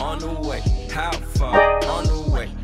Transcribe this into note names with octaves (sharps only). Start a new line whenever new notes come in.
G#4 D5 D#5 G5 A#5